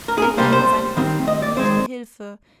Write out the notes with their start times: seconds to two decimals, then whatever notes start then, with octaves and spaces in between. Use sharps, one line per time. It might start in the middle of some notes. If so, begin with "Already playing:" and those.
0.08 A#4
0.18 G#4
0.22 A#4
0.37 C3 G3 A#3 C5
0.53 C5
0.97 D#3 G3 C4
1.28 D#5
1.42 D5
1.57 D#3 G#3 C4 C5